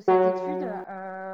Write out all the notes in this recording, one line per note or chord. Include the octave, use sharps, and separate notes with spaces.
F#3